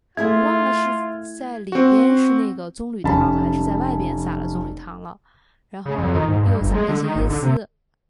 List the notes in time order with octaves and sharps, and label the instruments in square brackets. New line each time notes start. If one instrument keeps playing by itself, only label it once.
[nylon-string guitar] A3 E4 G#4 [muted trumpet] F4 [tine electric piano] E5 [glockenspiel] G#6
[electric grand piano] C4 F#4
[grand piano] F1 C#4 A5 B5
[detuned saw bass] C#3
F2
D#3
G#2
G2
G1
G#3
D3
D#3
G#1
D3
C3